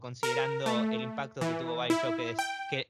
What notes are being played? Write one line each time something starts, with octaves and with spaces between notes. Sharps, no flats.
A#4
A3
E3
E4
G5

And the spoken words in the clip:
considerando el impacto que tuvo Bioshock, que es que